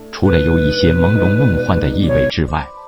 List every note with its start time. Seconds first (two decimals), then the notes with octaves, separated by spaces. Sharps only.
0.23 B2 B4
0.54 G#3 D#4
0.85 B2
1.15 G#3 D#4
1.47 B2
1.77 G#3 D#4
2.07 B2 C#5